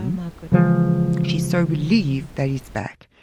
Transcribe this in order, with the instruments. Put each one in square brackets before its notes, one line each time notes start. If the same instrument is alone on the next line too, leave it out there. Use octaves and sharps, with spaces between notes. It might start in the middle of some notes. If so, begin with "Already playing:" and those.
[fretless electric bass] C#3 E3 F3 G#3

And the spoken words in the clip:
Oh my goodness. She's so relieved that he's back.